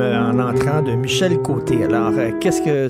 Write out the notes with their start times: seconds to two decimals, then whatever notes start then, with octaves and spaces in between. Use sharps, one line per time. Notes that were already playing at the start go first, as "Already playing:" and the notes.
Already playing: G#3
0.13 B3
0.33 C3
0.52 C3
0.71 C3
0.90 C3
1.09 C3
1.29 C3
1.48 D#3
1.67 E4
1.87 G#3
2.06 E4
2.26 E4
2.45 F#4